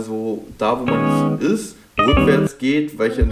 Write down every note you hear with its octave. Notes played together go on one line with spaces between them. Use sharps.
D#3 G#3 B3 C#4 C#5
D#5
D5
D#3 G3 B3 C#4 C#5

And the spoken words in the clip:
so da, wo man jetzt ist, rückwärts geht, welche Mhm.